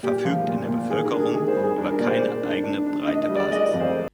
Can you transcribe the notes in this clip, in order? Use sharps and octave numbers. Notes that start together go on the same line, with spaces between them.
A#2 G4
F3
A#2
A#2
D#3 G#4
A#4
D4
G#4
D#3 G#4
C5
G2
G#4
D4 A#4
A#4
A#2 D5
C5
G#3
D4
D4
D4
D4 D#5
D#5
G3
D5
G#3 D#5
D5
F2
C5